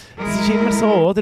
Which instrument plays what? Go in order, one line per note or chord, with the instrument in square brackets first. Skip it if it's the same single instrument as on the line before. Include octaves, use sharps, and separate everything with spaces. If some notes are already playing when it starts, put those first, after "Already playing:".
[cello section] G#3 E4 A#4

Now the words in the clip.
Das ist immer so, oder?